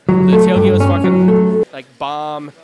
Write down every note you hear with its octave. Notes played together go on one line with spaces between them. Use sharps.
F#3
A3
G2
C#4
F#3
A3